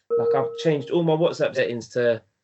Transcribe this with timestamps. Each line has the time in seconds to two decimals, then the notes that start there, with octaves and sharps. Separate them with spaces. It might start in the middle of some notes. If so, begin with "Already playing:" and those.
0.10 A#4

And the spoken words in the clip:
Like I've changed all my WhatsApp settings to